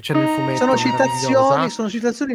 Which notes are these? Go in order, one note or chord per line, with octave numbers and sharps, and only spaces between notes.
D#4 A#5